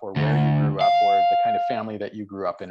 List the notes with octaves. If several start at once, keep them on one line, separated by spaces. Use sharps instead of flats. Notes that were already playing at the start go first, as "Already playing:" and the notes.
D2
F5